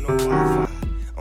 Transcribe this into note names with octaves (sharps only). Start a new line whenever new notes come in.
C3
D#3 F#3 C#4 F#4